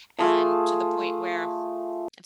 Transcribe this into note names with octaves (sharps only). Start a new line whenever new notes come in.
A3 F4 G#4 A5